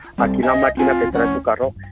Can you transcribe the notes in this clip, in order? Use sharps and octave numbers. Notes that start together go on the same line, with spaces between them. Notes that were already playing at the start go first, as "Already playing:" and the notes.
G3 C4 A4
D#5 E5 G#5
C4 F4 F#4 G#5
F2 A2 C#4 F#5